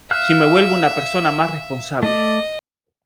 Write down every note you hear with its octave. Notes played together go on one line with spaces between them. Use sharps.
E5 F5 F6 F#6
A3 D5 D#5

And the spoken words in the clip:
si me vuelvo una persona más responsable?